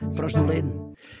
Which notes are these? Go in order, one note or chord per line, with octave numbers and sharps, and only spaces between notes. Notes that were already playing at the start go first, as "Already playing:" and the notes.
Already playing: F#2 D3 A3
F#2 D3 A3